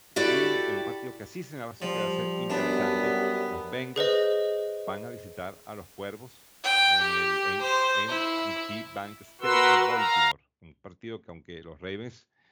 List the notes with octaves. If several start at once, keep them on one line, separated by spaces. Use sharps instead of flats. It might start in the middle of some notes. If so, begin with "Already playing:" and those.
E4 F#4 G4 A4 D5 E5
F3 G3
F#2 B3 D4
G#4 B4 C5 D#5
G5
G4
C5
E4
F#4 A#4 B4 F#5 C6 E6
F5 A#5